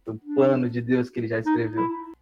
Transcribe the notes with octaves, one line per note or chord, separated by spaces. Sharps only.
D4
D#4
E4